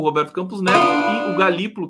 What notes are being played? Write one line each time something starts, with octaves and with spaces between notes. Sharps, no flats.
B3
F4
D4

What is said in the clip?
Roberto Campos Neto e o Galípolo,